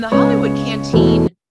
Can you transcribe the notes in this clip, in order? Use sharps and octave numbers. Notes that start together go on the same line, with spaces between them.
C#2 C#3 G#3 B3 C#5
E1 E2 B2 A3